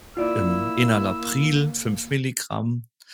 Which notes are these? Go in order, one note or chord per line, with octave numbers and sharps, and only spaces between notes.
A#3 E4 F4 D5 E6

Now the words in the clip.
im Enalapril, 5 Milligramm,